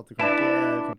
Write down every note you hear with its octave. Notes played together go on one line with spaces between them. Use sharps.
E3 D4 E4 A5